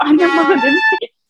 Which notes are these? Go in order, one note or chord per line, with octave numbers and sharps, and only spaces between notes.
C#4
A5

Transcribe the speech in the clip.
Annem bana demişti ki